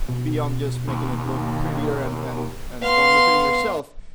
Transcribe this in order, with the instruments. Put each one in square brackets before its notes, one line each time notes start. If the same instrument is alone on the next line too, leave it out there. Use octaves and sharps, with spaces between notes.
[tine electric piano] B2
[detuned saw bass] D#2
[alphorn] B3 [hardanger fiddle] F5 C6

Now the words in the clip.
beyond just making it look prettier and, and, and don't repeating yourself,